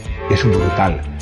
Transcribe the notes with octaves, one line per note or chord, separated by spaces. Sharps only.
G4 A4 C#5
C5 F5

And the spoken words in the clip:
es brutal,